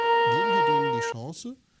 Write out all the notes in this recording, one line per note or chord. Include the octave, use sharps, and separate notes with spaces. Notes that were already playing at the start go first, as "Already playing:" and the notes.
Already playing: A#4